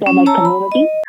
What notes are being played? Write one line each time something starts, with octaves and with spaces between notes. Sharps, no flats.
C#4
C#5 A5 A#5 E6
B5
D#5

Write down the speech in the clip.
for my community